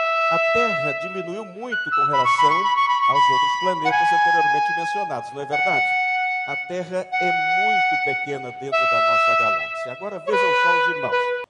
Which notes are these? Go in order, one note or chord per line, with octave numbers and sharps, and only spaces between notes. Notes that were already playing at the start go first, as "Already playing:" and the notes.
Already playing: E5
F#6
E6
B5
C#6
B5
C#6
B5
C#6
B5
C#6
B5
F#5
G#5
F#5
F#5
E5
C#5
B4
B4